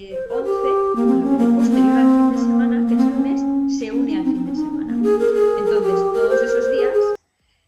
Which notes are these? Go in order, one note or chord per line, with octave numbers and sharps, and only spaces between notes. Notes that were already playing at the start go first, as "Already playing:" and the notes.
C5
A#4
G4
A#3
C4
C#4
A#3
A#3
C4
A#3
A#3
C4
C#4
C#4
D#4
C4
C4
C#4
D#4
C#4
A#3
G#4
A#4
G#4
A#4
G#4
G4
A#4
C5
A#4
C5
G#4
G#4